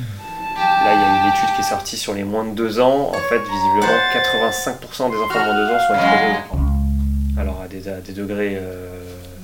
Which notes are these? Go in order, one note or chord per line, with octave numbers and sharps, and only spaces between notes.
A5
G4
C#5
A#5
C5 F#5 A6
C6
F#4 F6
F5
C#3 F#3 G#3
C#2